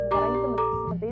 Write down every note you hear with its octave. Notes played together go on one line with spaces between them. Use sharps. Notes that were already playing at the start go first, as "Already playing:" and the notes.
Already playing: A#4 D5
G4 A#5 D6
G4
A4 A#5 D6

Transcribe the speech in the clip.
Sekarang itu seperti